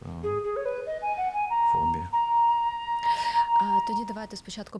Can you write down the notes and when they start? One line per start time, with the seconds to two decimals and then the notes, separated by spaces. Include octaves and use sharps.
0.23 G#4
0.44 G#4
0.56 C#5
0.66 B4
0.87 D#5
1.02 G#5
1.17 F#5
1.34 G#5
1.50 A#5
2.13 A#5